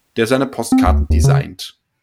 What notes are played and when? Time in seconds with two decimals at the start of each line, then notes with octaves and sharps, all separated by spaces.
0.72 C4
0.86 D2
1.10 D#2
1.24 C#3